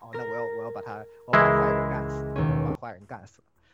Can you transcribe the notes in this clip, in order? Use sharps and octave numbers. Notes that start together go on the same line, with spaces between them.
A#4 A#6
C#2 E3 G#3 E4 A#4
D#2 B2 C#4